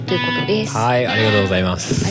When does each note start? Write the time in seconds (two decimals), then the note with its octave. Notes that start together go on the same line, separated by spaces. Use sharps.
0.09 B3
1.08 C4
1.19 D4
1.29 C4